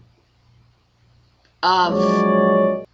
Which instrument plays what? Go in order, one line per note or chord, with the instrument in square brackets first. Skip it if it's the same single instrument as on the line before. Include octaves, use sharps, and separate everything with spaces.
[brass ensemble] A#1 F#3 G#3 C#5 D5